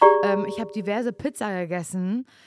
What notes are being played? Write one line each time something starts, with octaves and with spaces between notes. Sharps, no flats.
G4 G#4 D5 A#5 C#6